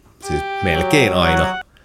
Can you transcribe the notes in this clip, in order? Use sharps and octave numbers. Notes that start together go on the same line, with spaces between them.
G4
F#3
F#3 F#5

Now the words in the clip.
siis melkein aina,